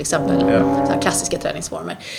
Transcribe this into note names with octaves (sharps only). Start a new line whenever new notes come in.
G2 C#3